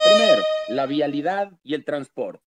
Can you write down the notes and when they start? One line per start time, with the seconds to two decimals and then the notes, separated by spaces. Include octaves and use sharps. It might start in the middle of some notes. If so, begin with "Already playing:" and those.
Already playing: D#5